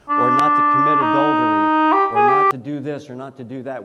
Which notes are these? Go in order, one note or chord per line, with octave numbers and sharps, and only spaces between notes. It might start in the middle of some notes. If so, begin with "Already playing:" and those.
D4
D#4
G4
G#4
G4